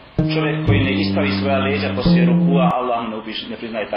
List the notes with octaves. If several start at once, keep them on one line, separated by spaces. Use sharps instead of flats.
D#3
A1 G#2 D3 F#3
G2
D3 E3 F3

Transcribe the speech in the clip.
čovjek koji ne ispravi svoja leđa poslije rukua Allah mu ne, ubiš, ne priznaje ta